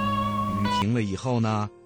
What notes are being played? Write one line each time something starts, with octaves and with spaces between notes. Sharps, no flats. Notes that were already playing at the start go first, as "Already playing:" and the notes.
Already playing: G#2 C#5
B4